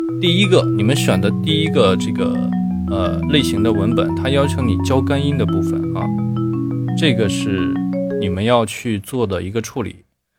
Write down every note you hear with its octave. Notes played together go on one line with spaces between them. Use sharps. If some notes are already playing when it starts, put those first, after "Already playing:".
Already playing: E4
B2
B2
B2
E4
B2
F#3
F#3
G#2
G#4
F#3
B3
B3
B3
F#3
F#3
E2
E4
E3
B3
E4
E4
E3
E4
F#2
E3
F#2
C#4
F#2
C#4
E3
E3
E4
E4
B2
G#3
B2
E4
C#4
B2
F#3
C#5
C#4
C#4
C#4
F#3
C#5
G#4